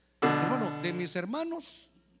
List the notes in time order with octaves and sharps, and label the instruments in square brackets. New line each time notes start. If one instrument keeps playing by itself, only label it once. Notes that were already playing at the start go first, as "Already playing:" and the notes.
[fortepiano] B2 D3